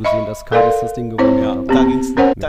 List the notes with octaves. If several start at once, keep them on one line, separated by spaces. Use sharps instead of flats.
D#5 E5 B5 C#6
A4 A#4 D5 F5 C6
C4 E4 C5 C#5
B3 C4 G4
C#4 A#4 C5 C#5 F#5 G#5